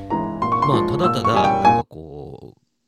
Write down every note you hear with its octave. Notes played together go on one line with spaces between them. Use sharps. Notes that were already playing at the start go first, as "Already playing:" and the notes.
Already playing: G2
E3 G#3 A#5
A#2 C6
C#6
C6
F3 G#3
A#2 E6
C#6
G3 G#5
G5
A#2 G#5